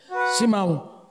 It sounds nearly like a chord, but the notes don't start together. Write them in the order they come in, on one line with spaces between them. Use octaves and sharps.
F#4 B4 F#5